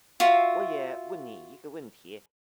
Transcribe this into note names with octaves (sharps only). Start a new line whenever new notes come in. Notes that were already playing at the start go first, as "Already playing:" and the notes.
F4 F#4 E5